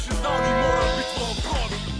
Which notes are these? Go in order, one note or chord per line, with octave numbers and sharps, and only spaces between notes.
E4 C5 F#5